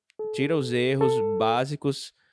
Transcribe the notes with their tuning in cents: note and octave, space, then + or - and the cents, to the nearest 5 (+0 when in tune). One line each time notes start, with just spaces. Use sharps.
A4 -35
A4 +15